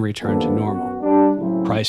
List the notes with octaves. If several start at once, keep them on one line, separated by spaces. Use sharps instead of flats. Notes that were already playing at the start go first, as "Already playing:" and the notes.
D#2 F3 A#3 B3 D4 A4
F#2 B3 F#4
G3 D4
A2 C#3 F#3 A3 C4 E4